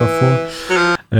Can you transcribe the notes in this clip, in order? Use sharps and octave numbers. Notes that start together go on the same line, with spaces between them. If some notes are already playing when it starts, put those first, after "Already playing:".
Already playing: E3
F#3
F3